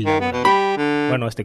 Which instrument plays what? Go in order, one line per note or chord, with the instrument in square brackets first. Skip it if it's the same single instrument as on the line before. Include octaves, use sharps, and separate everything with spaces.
[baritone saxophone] D#3
B3
B2
[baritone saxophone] G3 [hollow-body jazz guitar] B5
[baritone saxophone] D3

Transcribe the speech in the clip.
laboral. Bueno, este